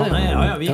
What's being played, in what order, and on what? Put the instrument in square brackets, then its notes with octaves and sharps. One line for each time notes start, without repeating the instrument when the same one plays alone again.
[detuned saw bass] C#2